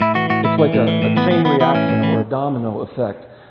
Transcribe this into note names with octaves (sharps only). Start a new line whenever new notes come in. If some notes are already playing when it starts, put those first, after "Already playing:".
A2 E4
E3 F#4
A2 F#4
E3 E4
E3
A2
E3
A2
E3 B3
E3 B3
E3 B3
E3 B3
A2 C#4
A2
E3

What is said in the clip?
It's like a, a chain reaction or a domino effect.